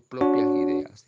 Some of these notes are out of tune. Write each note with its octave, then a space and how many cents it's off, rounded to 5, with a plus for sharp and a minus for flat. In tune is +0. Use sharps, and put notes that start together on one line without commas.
D4 -25 F#4 -15 C#5 +0